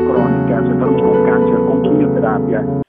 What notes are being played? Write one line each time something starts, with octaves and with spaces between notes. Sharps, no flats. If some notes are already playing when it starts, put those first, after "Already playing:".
Already playing: E2 F#4 A4
C#3 F#3 A3 F#4
E2 F#4
A4
B4
C#3 F#3 A3 A4
B4
E2 B4
C#3 F#3 A3
E2
C#3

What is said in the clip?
crónicas, enfermos con cáncer, con quimioterapia,